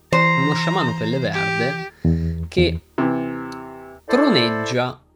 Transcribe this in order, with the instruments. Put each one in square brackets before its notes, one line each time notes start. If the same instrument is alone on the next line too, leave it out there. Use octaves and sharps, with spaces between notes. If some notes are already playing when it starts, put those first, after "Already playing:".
[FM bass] E3 [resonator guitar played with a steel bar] C5 [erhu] A#5
[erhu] G4
[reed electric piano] E2
E2
[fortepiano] C3 E3
[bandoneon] E4 A4 C5 D5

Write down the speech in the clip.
uno sciamano pelle verde che troneggia